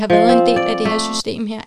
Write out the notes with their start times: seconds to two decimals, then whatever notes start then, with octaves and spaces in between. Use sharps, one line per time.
0.10 F3
0.29 C4
0.56 D5
0.85 A3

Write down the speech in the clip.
har været en del af det her system her.